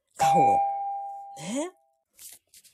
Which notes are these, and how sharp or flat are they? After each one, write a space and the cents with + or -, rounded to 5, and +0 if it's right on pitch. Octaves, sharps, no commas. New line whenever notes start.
E5 +0 G5 +30